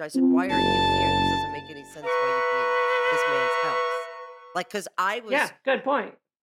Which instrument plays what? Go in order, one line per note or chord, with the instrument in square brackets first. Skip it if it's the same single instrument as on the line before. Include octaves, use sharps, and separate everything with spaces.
[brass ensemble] C4 F4
[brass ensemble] F#1 [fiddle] A5
[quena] B4 [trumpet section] E5 A#5 C#6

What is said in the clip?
I said, "Why are you here? This doesn't make any sense. Why you'd be in this man's house?" Like, because I was Yeah, good point.